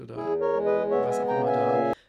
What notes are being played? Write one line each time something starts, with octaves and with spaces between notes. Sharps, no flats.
E2 E4 G#4
A#4 C#5
G#3
B4 D#5
B3 C#5 E5
E5 G#5
C#3 G5 A#5
E5 G#5
A#2